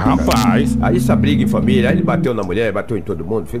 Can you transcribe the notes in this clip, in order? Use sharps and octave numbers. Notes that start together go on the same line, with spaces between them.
C#2 C4
B3
C3 A#3
A3 B3
C#2
C3
F#2 G#3 A#3
D3
F#2 G#3 A#3
D3 E3 F#3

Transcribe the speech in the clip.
Rapaz. Cara. Aí essa briga em família, aí ele bateu na mulher, bateu em todo mundo, fez